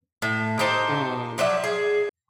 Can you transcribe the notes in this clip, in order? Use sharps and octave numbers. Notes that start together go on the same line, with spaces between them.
A2
D#4 G4 C5 A5
F3 F#3 D4 E5
G#4